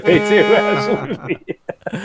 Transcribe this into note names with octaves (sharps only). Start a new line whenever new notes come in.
G#3 G#4